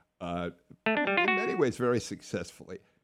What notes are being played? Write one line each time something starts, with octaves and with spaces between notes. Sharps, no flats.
A3
D4
G3
F4
F#4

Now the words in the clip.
uh, in, in, many ways very successfully.